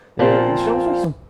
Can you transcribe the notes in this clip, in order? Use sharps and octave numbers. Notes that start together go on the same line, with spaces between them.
A#2 F3 C4